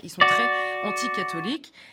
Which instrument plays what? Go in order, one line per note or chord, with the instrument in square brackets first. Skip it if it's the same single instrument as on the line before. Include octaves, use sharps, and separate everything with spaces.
[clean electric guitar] F#4 D5